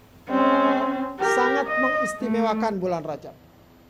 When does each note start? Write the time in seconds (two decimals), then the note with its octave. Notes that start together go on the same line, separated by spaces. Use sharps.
0.29 C4 C#4
1.19 G4 A#4
1.66 D#5
2.19 A3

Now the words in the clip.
uh, sangat mengistimewakan bulan Rajab.